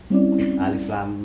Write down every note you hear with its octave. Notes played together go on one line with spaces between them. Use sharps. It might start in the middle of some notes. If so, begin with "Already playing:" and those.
G3 C4 C#4 E4 D5